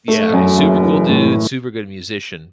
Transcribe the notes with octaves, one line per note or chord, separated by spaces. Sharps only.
A3
F#2
F#1
E3
A2